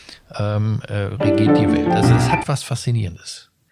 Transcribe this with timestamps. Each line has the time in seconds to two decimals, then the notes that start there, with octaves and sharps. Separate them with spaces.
1.20 G3 D4 E4
1.46 D3 F3 D4 A4
1.68 A3
1.86 F3 G4
2.03 B1
2.30 A5 D7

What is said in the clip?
ähm, äh, regiert die Welt. Also das hat was Faszinierendes.